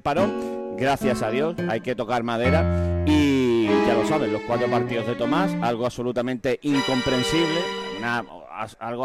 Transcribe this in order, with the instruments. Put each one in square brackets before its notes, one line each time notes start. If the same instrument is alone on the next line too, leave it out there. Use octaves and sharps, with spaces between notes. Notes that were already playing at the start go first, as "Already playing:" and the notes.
[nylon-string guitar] A#3 C#4 F#4
A3 F#4 C5
F3
[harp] F2 E6 C#7
[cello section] G#3 D#4 E4 G4 G#4
A4
B2 F#4
C#4
F3 D4
[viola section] G3 A#4 B5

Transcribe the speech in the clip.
parón. Gracias a Dios, hay que tocar madera. Y ya lo saben, los cuatro partidos de Tomás, algo absolutamente incomprensible, algo